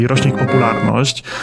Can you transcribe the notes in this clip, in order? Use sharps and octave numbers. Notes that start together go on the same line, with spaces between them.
G#2 G3 C4 D#5 G5
D#5 G5
G#2 G3 C4 C#5 F5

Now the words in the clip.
i rośnie ich popularność,